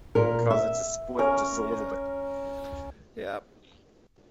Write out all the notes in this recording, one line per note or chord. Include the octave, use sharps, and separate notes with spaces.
A#2 A#4
E5
C#4 A#4